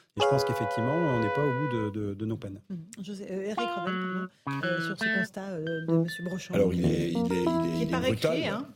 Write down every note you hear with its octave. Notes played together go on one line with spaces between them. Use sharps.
G#4 B4 C#5 F5
F4
F#3
C#3
E3
A3
G6
E3
A6
F2
D#2
A#3
A#4
E4